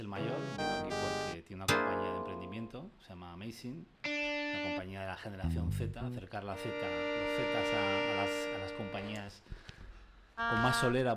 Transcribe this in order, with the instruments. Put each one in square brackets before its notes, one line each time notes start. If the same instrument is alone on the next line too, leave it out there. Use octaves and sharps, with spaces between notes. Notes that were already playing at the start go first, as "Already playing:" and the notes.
[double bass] C#3 E3 [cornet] C#4
[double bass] G1 D3 [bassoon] D#3 [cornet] G5
[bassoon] G#3 [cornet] G4
[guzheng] A#3 D4 E4 F4 G#4 C5
[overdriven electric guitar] D4
[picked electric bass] E2
G1
B2
[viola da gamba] D4 A#4
[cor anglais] A#3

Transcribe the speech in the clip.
el mayor, vino aquí porque tiene una compañía de emprendimiento, se llama Amazing, una compañía de la generación Z, acercar la Z, los Z a, a, las, a las compañías con más solera,